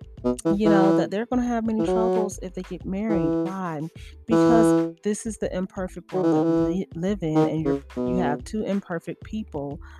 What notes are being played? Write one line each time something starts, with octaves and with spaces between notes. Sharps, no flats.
B2
E3
E3
E3
F#3
E3
E3
F#3
E3
D#3
E3
D#3
C#3
B2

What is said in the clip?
you know that they're going to have many troubles if they get married. Why? Because this is the imperfect world that we li- live in and you're you have two imperfect people